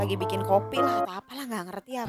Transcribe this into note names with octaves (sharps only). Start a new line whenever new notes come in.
A3
C#4 F4 D#5